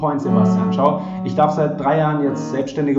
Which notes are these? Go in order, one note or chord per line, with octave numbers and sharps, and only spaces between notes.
F#3 A3
F#3
D#3 A#3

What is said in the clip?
point, Sebastian. Schau, ich darf seit drei Jahren jetzt Selbstständige